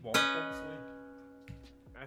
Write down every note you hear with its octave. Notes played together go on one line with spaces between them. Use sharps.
C#4 B4 D#5